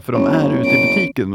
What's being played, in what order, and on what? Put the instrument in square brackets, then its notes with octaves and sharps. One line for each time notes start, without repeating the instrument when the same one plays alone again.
[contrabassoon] F#1 [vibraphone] B3 C#4 C#5
[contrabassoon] F#1 [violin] D7